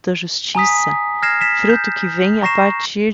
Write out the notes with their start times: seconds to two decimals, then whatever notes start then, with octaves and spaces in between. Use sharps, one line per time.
0.55 G#5 A#5 D#6 B6
1.22 F6 G#6 A#6 C7 E7
1.41 B6 E7
1.70 G6
2.42 A#5 C#6 A#6 C7 E7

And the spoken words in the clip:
da justiça, fruto que vem a partir